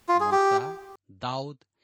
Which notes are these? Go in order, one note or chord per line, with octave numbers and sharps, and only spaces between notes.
F4
G#4
G4